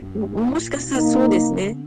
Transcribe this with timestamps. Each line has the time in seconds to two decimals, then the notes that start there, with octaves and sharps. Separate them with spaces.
0.95 A#3 D#4